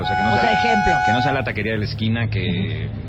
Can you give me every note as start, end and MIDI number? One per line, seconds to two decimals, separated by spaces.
0.03 1.47 78
0.03 1.47 80